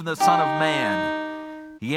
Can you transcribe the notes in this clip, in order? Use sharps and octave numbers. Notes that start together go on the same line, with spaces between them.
D#4 G4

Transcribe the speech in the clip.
in the Son of Man? He